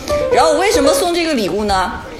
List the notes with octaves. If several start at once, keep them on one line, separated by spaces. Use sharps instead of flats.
D5
C5
B4
B4
C#5